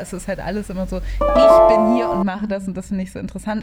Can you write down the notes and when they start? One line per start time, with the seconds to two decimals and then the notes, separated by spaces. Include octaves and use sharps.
1.21 D5
1.28 G#5
1.35 E5
1.43 A4
1.50 F4